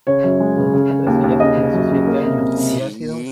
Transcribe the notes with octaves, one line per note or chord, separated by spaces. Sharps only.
C#3 C#5
F#2
G#3
C#3
C#3
C#3
D#2
D#2
C#3 D#5
C#3
F#2
C#3
A#3
C3
C3
C3